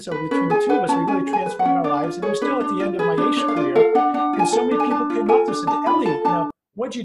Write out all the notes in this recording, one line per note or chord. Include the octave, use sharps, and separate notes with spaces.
B4
C#4 B4
G#4 G#5
B4 F#5
C#4 A5
C#4 G#5
G#4
G#5
B4
F#5
C#4
D4 D5
F4
G#4 C#5
D4 B4
D4
F4
G#4 B4
D4
D4 C#5
F5
F4 D5
A4 F5
D4 F#5
D4 F#5
F4
G#5
A4
D4
G#5
D4 A5
F4
A4 G#5
D4
D4 A5
F4 B5
A4 A5
D4 A5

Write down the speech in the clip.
So between the two of us, we really transformed our lives. And it was still at the end of my Aish career. And so many people came up to us and said, Ellie, you know, what'd you